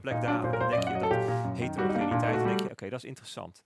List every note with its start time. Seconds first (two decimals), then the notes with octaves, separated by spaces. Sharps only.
0.11 A#2 D#4
0.28 F#3 D4
0.44 A#2 C5
0.53 A#4
0.61 A#2 C5
0.72 D5
0.77 F#2 D#5
0.87 F#5
0.95 F#3 D#5
1.03 A4
1.11 A#2 G4
1.28 A#2
1.44 F#2
1.61 D#3
1.78 G3 F#4
1.89 D#4
1.95 A#3
2.01 D4
2.11 A#2 D4
2.23 D#4
2.28 A3
2.34 F#4
2.45 G3